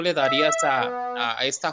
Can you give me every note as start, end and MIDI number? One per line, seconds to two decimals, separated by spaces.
0.22 0.78 76
0.80 1.24 59